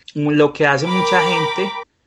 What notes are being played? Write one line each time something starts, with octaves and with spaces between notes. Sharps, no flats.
A#4 G5 B5 D6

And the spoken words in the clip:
Lo que hace mucha gente